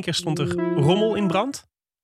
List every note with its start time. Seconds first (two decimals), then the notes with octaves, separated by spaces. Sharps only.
0.19 F3
0.58 E4